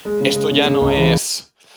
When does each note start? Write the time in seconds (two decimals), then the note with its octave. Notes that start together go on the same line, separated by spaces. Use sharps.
0.05 G#3
0.21 C#3
0.36 G#3
0.51 C#3
0.66 C#3
0.81 C#2
0.97 E3